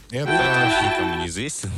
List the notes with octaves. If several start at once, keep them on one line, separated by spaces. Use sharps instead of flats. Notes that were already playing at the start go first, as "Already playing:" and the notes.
E4 F#4 G5 A5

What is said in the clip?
Это, Ну, это вообще никому не известно.